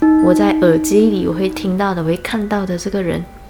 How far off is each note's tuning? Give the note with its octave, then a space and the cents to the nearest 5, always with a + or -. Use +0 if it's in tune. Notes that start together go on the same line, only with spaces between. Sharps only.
D#4 +10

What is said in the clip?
我在耳机里我会听到的、我会看到的这个人